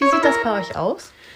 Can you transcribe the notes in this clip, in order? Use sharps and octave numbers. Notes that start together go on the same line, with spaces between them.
C#5
E4
A#4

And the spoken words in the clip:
Wie sieht das bei euch aus?